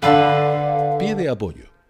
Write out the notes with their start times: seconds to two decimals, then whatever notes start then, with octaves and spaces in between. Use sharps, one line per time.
0.02 D3 A4 B4 F5